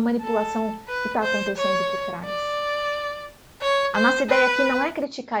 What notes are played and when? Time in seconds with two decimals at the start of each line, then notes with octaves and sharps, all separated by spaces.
0.21 A4
0.88 B4
1.23 C5
1.57 C#5
2.25 D5
3.61 C#5
3.95 C5
4.30 B4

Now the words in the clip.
manipulação que está acontecendo por trás. A nossa ideia aqui não é criticar